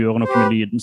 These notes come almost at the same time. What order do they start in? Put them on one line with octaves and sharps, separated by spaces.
C5 G4 B4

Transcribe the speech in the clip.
gjøre noe med lyden,